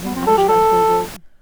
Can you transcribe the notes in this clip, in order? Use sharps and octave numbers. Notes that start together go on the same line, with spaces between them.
B3
C4
A4
G4
A4